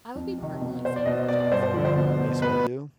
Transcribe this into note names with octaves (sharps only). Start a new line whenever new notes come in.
F2
C3 D#3
B2
C5
D5
B2 D#5
D#5
D5
D5
G2 C5
C5
D3 F3 D5
C5
B2
B2 B4